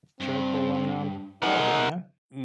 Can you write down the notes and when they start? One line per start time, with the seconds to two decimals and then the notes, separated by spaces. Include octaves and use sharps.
0.20 G2 C4
1.43 A3 D#4 G#4 A#4 F#5